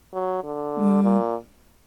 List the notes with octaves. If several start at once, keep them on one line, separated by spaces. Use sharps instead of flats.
F#3
D3
A#2